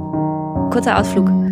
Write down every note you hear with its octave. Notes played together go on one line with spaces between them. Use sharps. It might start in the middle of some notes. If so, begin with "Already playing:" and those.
Already playing: F#2 D#3
D#3
F#2
F#2